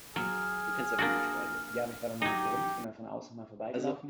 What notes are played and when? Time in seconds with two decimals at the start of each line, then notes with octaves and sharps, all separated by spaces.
0.16 F#3 G#4 F6
0.98 A#3 D4 F#4
2.22 F#3 D#4 G4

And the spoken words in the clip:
Hm. Du kennst ja viele Stadien. Ja, aber ich war da noch nicht drin. Ich bin da von außen mal Also vorbeigelaufen.